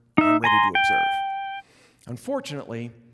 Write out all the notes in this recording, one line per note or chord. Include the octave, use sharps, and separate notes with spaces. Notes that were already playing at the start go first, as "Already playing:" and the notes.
D#4 E5
G#5 A#5 C6
G5